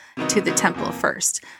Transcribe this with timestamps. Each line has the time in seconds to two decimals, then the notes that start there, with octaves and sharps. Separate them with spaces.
0.17 C3 D#3 F#3 B3 D#4
0.46 C3 D#3 F#3 B3 D#4
0.74 E2 C3 F3 A#3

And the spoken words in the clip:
to the temple first